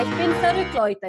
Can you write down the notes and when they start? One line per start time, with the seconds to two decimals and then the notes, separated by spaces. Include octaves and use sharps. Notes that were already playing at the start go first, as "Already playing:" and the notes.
Already playing: G#2 A#4
0.11 B2
0.31 C#2
0.50 C#2